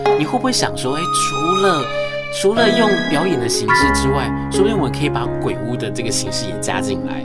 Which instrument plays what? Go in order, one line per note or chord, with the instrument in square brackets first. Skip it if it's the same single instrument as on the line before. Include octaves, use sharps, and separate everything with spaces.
[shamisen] G#4
[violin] D#6
D5
[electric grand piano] F3 A#3 B3 [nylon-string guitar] E5 [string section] G#6 B6
[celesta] B5 C#6 F6 A6 B6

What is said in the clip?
你会不会想说，哎、欸，除了除了用表演的形式之外，说不定我们可以把鬼屋的这个形式也加进来。